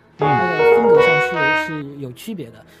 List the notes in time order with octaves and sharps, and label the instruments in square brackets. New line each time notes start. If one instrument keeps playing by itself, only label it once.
[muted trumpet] F#4 [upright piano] G#4
[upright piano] A#4
G#4
A#4
[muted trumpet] F#4 [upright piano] B4
[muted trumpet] D#4